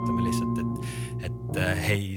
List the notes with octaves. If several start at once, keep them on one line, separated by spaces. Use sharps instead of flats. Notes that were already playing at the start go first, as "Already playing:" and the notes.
Already playing: B1 A#2 C6
B1 A#2
G#1 G#2 D#3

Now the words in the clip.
ütleme lihtsalt, et, et äh, hei,